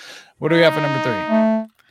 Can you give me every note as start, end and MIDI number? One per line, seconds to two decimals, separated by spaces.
0.49 1.44 63
1.28 1.59 57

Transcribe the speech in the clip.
What do we have for number three?